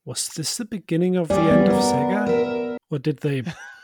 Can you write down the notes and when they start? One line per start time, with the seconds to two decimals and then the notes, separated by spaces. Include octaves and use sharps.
1.30 G3 C#4 G#4 D5
1.51 B3
1.70 A#4
2.26 A#4 E5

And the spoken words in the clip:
Was this the beginning of the end of Sega? Or did they